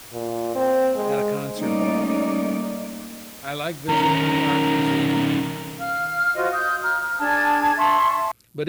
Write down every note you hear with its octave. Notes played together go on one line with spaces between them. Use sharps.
A#2
C4
G#3
G3 A3 A#3 C#4 D#4 D5
D#3 C#4 A#4
F5 F6
F4 F#4 C5 D#5
D#6 G6
A#5 F6
D4 G#4 A5 G#6
E5 A5 C6 C#6